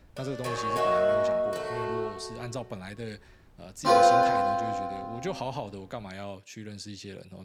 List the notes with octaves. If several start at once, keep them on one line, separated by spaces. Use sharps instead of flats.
D4
D#3 F#3 C#4
A#3 D#4 F#4 E5
A3 F#4
C4 F4 B4 C5